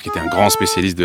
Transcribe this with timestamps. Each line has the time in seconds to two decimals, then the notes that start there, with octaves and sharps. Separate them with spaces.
0.07 G#4
0.16 A#5
0.26 F5
0.35 E5
0.45 A4